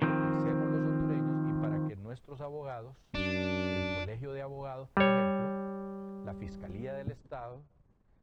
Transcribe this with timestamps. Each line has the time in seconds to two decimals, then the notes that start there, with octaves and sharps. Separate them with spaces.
0.02 D#3 F3 C4
3.15 F#2 D4
4.97 G3 C#5